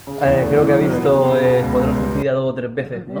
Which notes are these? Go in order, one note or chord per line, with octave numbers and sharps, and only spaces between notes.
C#3
E2
A3
E3
F#3
B3
C#3
C#3
B2
C#2
C#2
G3